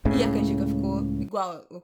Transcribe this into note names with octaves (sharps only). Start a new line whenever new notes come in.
C#2 A2 C#3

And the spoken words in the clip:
E a canjica ficou igual,